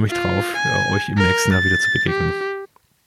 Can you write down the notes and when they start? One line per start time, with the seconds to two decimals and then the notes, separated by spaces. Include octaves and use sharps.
0.10 F4
0.56 G#5
1.17 A#4
1.53 A6
2.09 G4